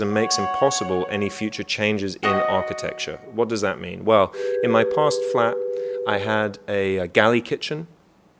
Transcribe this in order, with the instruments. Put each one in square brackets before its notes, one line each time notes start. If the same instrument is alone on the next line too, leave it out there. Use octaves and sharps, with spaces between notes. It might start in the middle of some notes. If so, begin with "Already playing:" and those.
[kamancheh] C#5 F#5
[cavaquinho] F#4 D#5 D#6
[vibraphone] G4 G#4 B4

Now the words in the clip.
and makes impossible any future changes in architecture. What does that mean? Well, in my past flat, I had a, a galley kitchen,